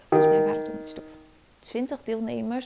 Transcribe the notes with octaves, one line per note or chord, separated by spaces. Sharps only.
D#3